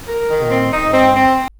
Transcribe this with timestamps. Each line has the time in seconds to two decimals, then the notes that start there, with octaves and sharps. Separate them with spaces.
0.08 A#4
0.30 D#3
0.51 C4
0.73 D#4
0.93 C4
1.15 C4